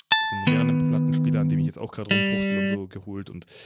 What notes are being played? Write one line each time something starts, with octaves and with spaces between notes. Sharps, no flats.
A5
D#3 B3
G3